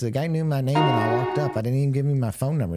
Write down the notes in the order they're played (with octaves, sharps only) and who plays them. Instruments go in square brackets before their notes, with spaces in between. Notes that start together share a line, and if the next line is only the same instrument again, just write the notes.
[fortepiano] D#4 F5 A#5 [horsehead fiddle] F#4 G#4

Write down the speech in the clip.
The guy knew my name when I walked up. I didn't even give him my phone number.